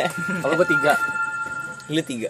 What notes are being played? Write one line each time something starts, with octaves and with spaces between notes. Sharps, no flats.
A5 F6